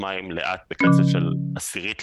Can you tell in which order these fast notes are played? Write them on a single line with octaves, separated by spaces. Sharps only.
C#4 F3 C#3